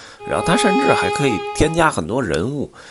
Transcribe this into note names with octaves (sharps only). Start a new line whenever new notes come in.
G#4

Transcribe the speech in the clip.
然后它甚至还可以添加很多人物